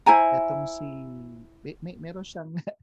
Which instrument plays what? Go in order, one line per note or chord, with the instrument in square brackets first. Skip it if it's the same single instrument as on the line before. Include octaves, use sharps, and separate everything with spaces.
[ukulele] E4 C5 G#5 A#5